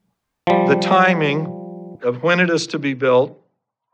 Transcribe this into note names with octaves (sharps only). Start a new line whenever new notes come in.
F3 G3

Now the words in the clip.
the timing of when it is to be built,